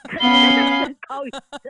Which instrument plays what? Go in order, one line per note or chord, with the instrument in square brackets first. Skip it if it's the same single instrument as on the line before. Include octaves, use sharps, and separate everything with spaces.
[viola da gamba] B3 C#4 [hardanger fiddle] F5 B5 [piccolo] G7